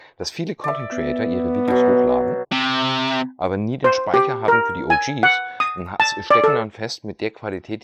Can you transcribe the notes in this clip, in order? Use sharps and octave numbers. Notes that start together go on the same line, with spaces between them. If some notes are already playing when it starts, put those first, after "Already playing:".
D5 E5
B3
B2 F#3
C3
C5
G4
A#4
G#5
F#5
D#6
A5
D5
A4